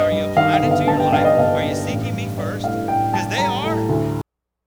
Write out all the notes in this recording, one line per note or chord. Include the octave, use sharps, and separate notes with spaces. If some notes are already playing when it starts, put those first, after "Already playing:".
Already playing: G2 D#5
G3
D#3 F5
F5
G1
F5
G2 A5
G5
G2 F5
D5
D#5
G1 F5
G2
A1
G3
G3 D5
A2 F5
A2 G5
G3 A5
G3 A#5
A2
D2